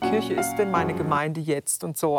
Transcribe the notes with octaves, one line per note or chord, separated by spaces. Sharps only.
A#2 F#3 C#4 F#5
F5
F#2 F3 G#3 C#4 F#5